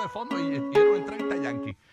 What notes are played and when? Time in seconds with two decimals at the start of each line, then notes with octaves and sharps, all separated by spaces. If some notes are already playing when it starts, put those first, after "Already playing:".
Already playing: B4 B5
0.31 C#4
0.75 G#4
1.19 C#4